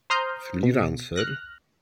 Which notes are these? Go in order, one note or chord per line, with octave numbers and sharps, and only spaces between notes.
C5 A#5 C6 D#6 F6 G6
B2
F6 F#6 A#6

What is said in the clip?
Freelancer